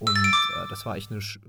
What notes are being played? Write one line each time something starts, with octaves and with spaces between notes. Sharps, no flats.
E6
A6
D7
D6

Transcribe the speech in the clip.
Und äh, das war echt eine